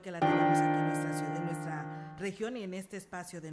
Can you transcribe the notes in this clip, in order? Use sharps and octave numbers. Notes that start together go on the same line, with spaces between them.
D#3 F3 D4 G5